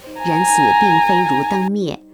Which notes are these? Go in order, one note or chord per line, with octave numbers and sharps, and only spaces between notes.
G#5 A#5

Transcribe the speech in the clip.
人死并非如灯灭。